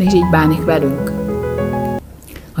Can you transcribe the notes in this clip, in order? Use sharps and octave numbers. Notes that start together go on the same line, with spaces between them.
E2 E3 G#5
B5
F#2 E3 E6
B5
G#4
F#2 C#3 E3 B4
C#5
C#2 C#3 E3 B4
B4
E2 B2 G#4
B4
C#2 B2 C#5
G#5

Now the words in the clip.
is így bánik velünk. A